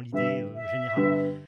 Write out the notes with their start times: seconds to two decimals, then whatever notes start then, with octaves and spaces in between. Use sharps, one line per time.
0.12 G2 D3 G3 B3 E5
0.55 E5
0.96 G2 D3 G3 B3